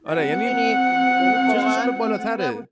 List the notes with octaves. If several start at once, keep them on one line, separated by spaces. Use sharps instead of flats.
C4 F#5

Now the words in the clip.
آره یعنی یعنی چششون به بالاتره.